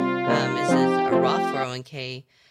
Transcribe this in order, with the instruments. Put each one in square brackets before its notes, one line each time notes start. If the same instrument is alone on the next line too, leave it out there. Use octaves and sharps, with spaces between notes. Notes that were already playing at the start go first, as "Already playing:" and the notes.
Already playing: [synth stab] C3 G3 C4 [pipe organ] F4
[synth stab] C3 G3 A#3 D#4
[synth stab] F3 C4 D#4 [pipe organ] G4
[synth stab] F3 A3 C4 F4 [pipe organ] G4